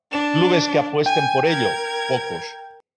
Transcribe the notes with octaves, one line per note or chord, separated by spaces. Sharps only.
D4 E7
G5 G#5
A#4 G#6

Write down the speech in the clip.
clubes que apuesten por ello, pocos.